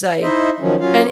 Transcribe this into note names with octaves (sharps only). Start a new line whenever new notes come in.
D#4 E4 C5 D#5 E5
D#3 F3 F#3 C#4
F#3 C#4 F4 F5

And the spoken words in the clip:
they and,